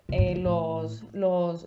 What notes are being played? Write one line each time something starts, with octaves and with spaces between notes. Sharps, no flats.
C3
G2
D3
F#2
A2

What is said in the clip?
eh, los, los,